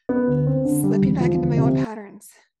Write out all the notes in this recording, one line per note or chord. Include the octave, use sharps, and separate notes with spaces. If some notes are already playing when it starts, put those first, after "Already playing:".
B3
D2
C4
D3
G3
E1
F3
D2
C3